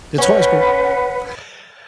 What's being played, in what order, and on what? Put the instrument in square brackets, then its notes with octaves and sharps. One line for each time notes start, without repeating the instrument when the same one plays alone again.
[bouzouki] C#4 C#5 [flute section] B4 F#5